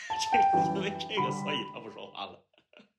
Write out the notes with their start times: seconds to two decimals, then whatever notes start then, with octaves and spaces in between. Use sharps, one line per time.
0.10 A5
0.32 G5
0.53 F#2 E3 G3
1.17 D3 G3 B5